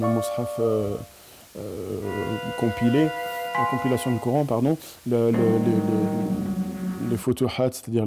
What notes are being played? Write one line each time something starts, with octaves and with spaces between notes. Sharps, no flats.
D5 F5 C#6
B4 F5
G#5 C6 B6
G2 D#3 F#3 C4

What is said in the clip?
un, mushaf compilé, la compilation du Coran, pardon, le, les, les, les c'est-à-dire